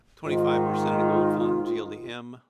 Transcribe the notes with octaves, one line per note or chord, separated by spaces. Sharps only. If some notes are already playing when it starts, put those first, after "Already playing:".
G#2 D#3 F4